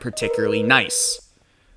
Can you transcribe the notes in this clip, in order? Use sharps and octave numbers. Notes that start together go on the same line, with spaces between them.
D#5
A#4
B4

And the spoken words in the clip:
particularly nice.